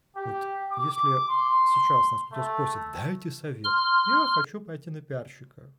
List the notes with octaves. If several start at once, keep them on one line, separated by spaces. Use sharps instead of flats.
G4
D6
C6
A3
C6 F6